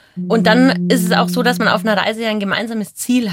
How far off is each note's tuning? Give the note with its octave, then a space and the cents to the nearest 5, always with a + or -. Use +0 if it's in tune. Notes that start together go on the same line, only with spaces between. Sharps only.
F3 +25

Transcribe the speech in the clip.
Und dann ist es auch so, dass man auf einer Reise ja ein gemeinsames Ziel